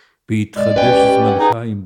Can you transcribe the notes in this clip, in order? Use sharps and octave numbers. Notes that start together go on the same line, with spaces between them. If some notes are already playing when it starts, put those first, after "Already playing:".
G#3 D5
C#4 B4 G5
G4
F#5
D#4 G#4